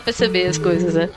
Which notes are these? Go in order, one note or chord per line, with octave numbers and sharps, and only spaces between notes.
F#3 A4
D#3
G#4
F#3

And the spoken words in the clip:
perceber as coisas, né?